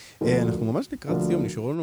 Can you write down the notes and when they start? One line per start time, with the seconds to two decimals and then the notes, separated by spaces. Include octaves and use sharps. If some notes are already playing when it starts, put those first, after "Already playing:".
0.21 D2 D3 F3 A#3 D4
1.08 D2 D3 F3 A#3 D4